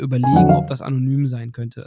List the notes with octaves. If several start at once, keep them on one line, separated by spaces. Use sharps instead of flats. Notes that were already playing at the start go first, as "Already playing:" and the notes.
G#5
F2 D3 F#3 F#5
F5